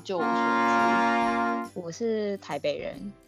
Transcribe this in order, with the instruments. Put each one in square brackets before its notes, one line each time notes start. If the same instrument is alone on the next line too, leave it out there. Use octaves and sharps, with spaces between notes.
[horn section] A#3 C#4 F4